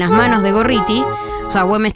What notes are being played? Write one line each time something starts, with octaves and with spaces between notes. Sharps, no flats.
A2 A4
F#3 A4
F#3
A2
F#3 G#4
A2
A2
A2
A2
F#3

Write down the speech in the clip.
las manos de Gorriti, o sea, Güemes